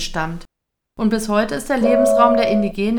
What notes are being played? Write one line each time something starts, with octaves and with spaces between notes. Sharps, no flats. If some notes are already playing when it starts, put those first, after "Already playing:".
A3 B4 C#5 E5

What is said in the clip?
stammt. Und bis heute ist der Lebensraum der Indigenen